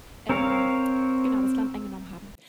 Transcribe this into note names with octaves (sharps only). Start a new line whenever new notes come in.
C4 A#4 C#5 F5